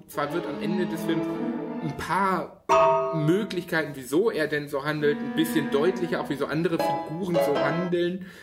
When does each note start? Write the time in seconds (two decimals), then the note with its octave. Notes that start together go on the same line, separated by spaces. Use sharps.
0.10 D4 D#4 G#4 A4 C#5
0.44 G#3 A#5
0.83 E3 E4 A4 D6
1.24 A#3 B3 D4
1.58 F5 A5
2.69 G4 E5 A#5 B5 C#6 D#6
4.99 A#3 B3
6.79 E4 D5 G#5
7.34 G#4 C#5 D5 E5 F5
7.55 C4 D#4 E4 C5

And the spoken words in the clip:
Zwar wird am Ende des Films ein paar Möglichkeiten, wieso er denn so handelt, ein bisschen deutlicher, auch wie so andere Figuren so handeln,